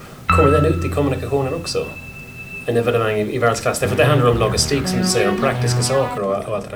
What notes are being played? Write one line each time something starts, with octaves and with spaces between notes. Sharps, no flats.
F2 E6
G2
B2
B1
D#2
F#3
F#4
A#3
B2
B3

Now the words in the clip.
Kommer den ut i kommunikationen också? En evenemang i, i världsklass? Därför det handlar om logistik som du säger, om praktiska saker och, och allt det